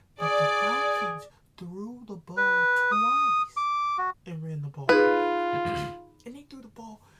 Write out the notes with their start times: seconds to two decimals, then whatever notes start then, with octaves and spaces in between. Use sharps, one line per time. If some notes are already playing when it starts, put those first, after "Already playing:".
0.21 G#4 D5
2.37 B4
2.91 D#6
3.57 D6
3.98 F#4
4.89 D#4 F4 G#4 B4